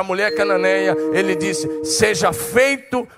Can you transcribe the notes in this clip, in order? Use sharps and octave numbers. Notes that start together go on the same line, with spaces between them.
D#4 A#4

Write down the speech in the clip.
a mulher cananeia, ele disse: seja feito